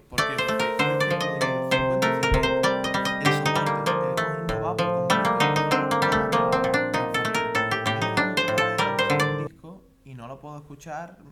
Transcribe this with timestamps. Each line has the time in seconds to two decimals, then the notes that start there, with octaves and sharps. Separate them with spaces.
0.18 A3 D5
0.38 C5
0.48 A3
0.59 A#4
0.79 D3 C5
1.00 D5
1.10 F3
1.20 D#5
1.41 C3 D5
1.71 C3 C5
2.02 A3 A#4
2.23 A#4
2.34 C3
2.43 C5
2.63 G3 D5
2.84 D#5
2.94 G3
3.05 D#5
3.25 D3 G4
3.46 D#4
3.55 G3
3.66 A#3
3.86 F3 A#3
4.17 A3
4.49 A2
4.78 F3
5.10 G3 A3
5.25 A#3
5.40 D3 D#4
5.56 D#4
5.71 D3 C4
5.91 A#3
6.02 G3
6.12 A3
6.32 F3 A#3
6.52 C4
6.64 A#2
6.74 D4
6.94 A#2 D#4
7.14 A4
7.25 A3
7.34 A#4
7.55 A2 A4
7.71 G4
7.86 A2 G4
8.01 D#4
8.17 A2 D4
8.37 C5
8.48 A2
8.58 A4
8.78 G3 A#4
8.99 C5
9.10 D3
9.20 D5